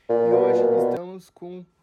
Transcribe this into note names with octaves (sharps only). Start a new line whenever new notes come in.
A#2
B2
A#2
B2